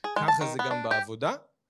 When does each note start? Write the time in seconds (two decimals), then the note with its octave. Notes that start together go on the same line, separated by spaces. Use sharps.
0.04 G#4
0.16 G#3
0.28 A5
0.41 D#3
0.59 B3
0.71 D4
0.91 G4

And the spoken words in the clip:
ככה זה גם בעבודה,